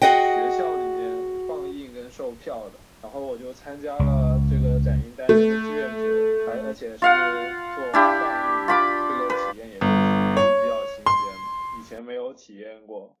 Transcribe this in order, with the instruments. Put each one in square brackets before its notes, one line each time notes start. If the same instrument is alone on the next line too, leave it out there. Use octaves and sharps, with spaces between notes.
[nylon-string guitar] F#4 G#4 D#5 F#5 G5
[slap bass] C#2
[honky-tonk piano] A3
[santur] F4 F5 F#5
D4 E4 G4
F4 B5 D6
B4
[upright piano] G1
C#5
C6